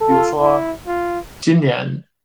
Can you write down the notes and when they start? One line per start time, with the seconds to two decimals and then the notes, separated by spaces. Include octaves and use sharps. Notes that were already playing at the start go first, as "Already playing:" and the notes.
Already playing: A4
0.10 F4
0.40 E4
0.87 F4